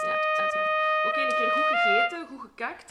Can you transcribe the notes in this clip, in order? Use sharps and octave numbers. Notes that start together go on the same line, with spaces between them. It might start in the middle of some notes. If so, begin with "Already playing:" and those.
Already playing: D#5
D#5
D#5
F5